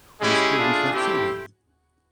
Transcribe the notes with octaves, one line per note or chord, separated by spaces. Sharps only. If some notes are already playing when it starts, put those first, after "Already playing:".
G#3 C#4 E4 G4 G#4
A3 D4 F4
A3 C4 E4 G4